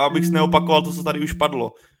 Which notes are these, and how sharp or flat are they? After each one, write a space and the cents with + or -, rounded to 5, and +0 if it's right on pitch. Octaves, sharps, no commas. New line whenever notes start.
F3 +0 E4 +20